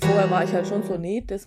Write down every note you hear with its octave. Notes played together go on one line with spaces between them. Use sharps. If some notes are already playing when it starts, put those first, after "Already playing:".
E3 G3 F#4 A#4 B4 C#5